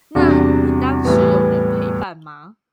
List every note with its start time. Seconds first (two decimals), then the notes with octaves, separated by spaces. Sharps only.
0.15 E2 C3 G3 D4 F#4
1.05 A2 E3 G3 B3